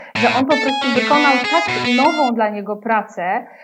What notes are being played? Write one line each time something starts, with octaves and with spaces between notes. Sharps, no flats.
A2
A4
G#5
C#4
A3
B3
G#4
B2
B3
F5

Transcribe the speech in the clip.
że on po prostu wykonał tak nową dla niego pracę